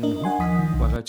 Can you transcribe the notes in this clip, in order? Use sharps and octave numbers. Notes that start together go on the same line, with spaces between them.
D4 A#4 D#5
D#5 F#5 G#5 C6
D#2 F3 D#6 B6
D#3
B1